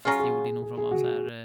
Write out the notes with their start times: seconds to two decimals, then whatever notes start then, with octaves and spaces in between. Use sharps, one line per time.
0.05 F#3 C#4 F4 G#4
0.19 G#4
0.62 G#4
0.77 G#4
0.91 F#4